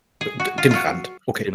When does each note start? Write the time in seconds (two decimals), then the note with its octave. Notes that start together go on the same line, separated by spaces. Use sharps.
0.21 G#4
0.40 F#4
0.58 F4
0.71 F4 F#4